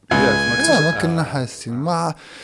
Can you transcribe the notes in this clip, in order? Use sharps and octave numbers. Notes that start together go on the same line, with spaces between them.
C#2 G#5